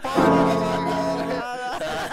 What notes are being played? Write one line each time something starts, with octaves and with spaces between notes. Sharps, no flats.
F#2 C#3 F3 A3 C4